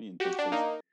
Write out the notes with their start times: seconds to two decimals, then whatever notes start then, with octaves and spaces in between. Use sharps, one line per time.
0.20 F#4 G4
0.39 D4
0.52 A#3 D#4